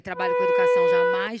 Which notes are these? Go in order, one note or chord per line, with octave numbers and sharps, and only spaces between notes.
B4